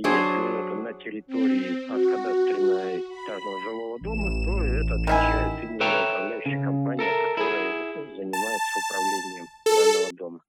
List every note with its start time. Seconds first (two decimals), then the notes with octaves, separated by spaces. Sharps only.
0.04 F#3 D4 G#4 C5
1.27 C4
1.90 F#4
3.09 B5
4.01 A1 E7
5.07 D#3 E4 G#5
5.80 A4 B4 C#5 E5 G5 A#5
6.46 C#3
6.99 A4 A#4 E5
7.37 E4 G#4
8.33 A5
9.66 A4